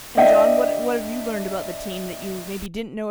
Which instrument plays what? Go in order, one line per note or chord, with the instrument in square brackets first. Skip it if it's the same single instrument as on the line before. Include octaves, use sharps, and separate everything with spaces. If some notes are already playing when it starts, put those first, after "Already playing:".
[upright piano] D4 D#5 E5 G5